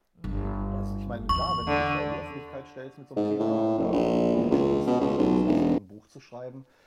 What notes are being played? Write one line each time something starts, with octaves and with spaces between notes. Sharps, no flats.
G1
E2 C#6
D3
G#2
A2
F#1
A#1
E1
C#2
B2
C#2
B1
E1